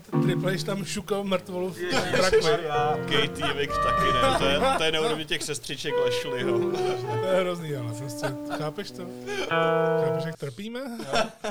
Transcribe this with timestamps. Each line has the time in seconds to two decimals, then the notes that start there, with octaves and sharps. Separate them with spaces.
0.13 D3 D#3 A#3 C#4 F4
2.75 F2 C3 A#4
3.32 F#2 C#4
3.70 F1 F2 D3 D5 D#5
4.41 F#2
5.91 B4
6.40 G3 F4
6.73 F#4
7.07 A4
7.73 D4
8.88 B2
9.51 E3 A#4